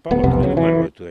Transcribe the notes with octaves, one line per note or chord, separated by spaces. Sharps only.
D1 B3
B1 F2 C3 B3
C#3 F#3
E3